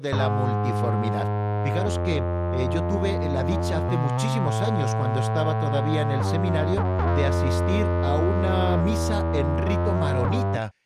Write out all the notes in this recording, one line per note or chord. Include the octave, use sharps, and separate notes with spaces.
G#2
F2
E2
F2
B2
C3
A2
G2
F#2
F#2
E2
F2
E2
F2
F#2
G2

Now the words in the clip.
de la multiformidad. Fijaros que eh, yo tuve la dicha hace muchísimos años, cuando estaba todavía en el seminario, de asistir a una misa en rito maronita.